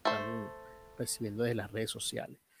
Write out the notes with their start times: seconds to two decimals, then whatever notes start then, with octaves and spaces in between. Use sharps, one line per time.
0.05 A3 C5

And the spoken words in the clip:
están recibiendo desde las redes sociales.